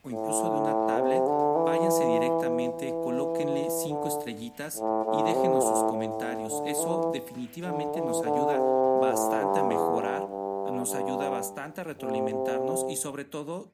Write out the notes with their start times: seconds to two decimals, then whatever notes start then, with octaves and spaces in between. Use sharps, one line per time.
0.11 A2
0.98 C3
1.27 D3
1.56 E3
2.44 E3
2.72 E3
3.89 D3
4.76 A2
5.05 A2
5.34 C3
5.63 A2
5.93 A2
6.49 D3
6.79 E3
7.66 D3
7.95 E3
8.24 D3
8.54 C3
9.11 A2
9.41 G2
9.70 E2
9.99 G2
10.27 G2
10.86 G2
12.01 C3
12.31 C3